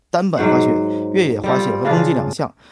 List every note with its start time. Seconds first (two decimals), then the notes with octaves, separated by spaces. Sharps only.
0.36 G#2 F#3 C5 F#5
1.44 G3 C4 F4
1.85 C#3 D4 F4